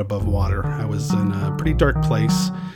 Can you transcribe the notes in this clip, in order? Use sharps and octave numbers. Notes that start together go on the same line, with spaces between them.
F1
D3
F#3
D3
A#1
D#3
F#3